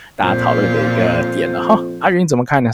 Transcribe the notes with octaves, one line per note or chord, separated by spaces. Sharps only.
F2 A#2 F4 C5